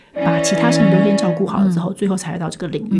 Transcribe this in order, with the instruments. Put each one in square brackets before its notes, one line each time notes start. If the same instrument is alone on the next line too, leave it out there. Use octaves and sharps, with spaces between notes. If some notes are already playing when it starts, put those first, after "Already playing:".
[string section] E3 C#4 [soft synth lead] D5